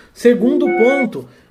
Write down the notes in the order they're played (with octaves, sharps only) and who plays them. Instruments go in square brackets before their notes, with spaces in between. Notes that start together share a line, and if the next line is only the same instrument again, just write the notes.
[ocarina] F4
[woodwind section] C4 F#5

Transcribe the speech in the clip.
Segundo ponto,